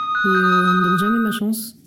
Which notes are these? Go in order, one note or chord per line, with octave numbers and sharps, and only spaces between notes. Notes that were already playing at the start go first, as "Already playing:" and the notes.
Already playing: D#6
F#6
G6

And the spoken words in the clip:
Et on me donne jamais ma chance.